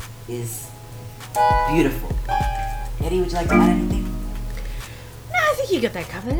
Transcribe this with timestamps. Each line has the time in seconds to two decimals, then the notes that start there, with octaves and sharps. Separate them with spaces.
1.36 B4 D#5 G#5
2.29 D5 G5 G#5
3.49 F#3 G3 A#3 D4 F4